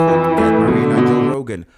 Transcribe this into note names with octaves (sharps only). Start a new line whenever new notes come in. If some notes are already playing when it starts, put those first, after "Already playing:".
Already playing: E3
F2
A3
B2 D3
B2